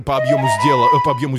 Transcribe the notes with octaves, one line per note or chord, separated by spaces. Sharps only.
D#5
E5
G#5
A#5
B5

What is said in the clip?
по объему, сделок, э, по объему